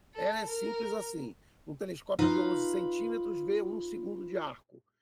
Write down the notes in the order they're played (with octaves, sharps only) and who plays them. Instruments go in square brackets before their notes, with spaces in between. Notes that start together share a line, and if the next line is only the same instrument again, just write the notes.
[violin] A4
A#4
[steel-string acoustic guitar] D#4 F4 B4 F5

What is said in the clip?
Ela é simples assim. Um telescópio de 11 centímetros vê um segundo de arco.